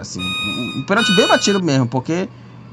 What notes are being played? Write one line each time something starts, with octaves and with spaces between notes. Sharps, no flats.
D#6
D#6 F#6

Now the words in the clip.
Assim, um, um pênalti bem batido mesmo, porque